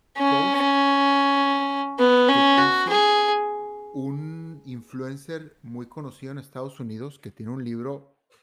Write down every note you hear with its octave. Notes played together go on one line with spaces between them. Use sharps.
C#4
B3
C#4
F#4
G#4